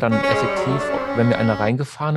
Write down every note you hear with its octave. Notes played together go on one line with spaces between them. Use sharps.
C#4
C#4
G#3
G3
F#3
A3
D4
C#4
C4
C#4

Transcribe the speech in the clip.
dann effektiv, wenn mir einer reingefahren